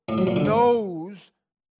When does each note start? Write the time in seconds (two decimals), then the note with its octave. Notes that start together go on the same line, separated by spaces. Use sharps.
0.09 A2
0.18 F#3
0.27 A#2
0.36 D3
0.45 G#2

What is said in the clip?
he knows